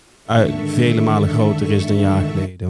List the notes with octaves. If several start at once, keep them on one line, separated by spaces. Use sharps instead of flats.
G#2 D3 D#3 A4 E5 C#6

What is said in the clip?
eh, vele malen groter is dan jaar geleden.